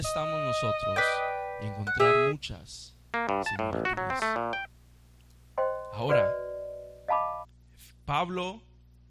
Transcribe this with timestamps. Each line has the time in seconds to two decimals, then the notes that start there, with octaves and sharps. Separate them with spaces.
0.05 D#5
0.96 B4 D5 G5
1.87 F#5
2.00 G#4 E5
3.14 A#3
3.29 G2
3.46 A5
3.59 A2
3.73 A1
3.85 F#4
3.97 F#3
4.10 C4
4.22 A3
4.36 A#2
4.53 G5
5.58 C5 D#5 G5 C6
6.09 F#4 B4 D5 D#5
7.08 D#5 F5 A5 B5 D6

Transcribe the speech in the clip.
estamos nosotros y encontrar muchas similitudes. Ahora, Pablo